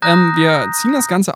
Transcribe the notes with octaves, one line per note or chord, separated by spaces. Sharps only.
A#5 D#6 F#6 G6 A#6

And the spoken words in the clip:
ähm, wir ziehen das Ganze